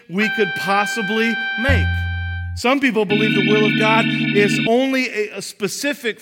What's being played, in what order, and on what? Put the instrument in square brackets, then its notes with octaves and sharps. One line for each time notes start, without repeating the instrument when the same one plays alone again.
[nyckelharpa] G5
[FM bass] F2
[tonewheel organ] D3 A3 A#3 C4 D#4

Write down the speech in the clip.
we could possibly make. Some people believe the will of God is only a, a specific